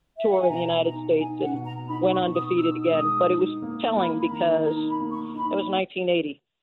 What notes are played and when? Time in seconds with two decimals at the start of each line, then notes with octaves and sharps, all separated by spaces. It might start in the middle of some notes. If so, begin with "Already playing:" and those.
0.18 E5
0.30 F#5
0.40 G#5
0.49 B2 A#5
0.84 D#4 A#5
1.19 D#4 G#5
1.43 F#5
1.54 B2
1.65 A#5
1.89 D#4 B5
2.12 C#6
2.23 B2
2.35 D#6
2.58 D#4 E6
2.84 E6
2.92 G#3 D#6
3.27 D#4
3.62 A#3
3.96 A#3 B5
4.21 B5
4.31 D#3 A#5
4.65 D#4 A#5
4.89 B5
5.01 A#3
5.11 C#6
5.35 D#4 B5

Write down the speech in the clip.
tour in the United States and went undefeated again. But it was telling because it was 1980.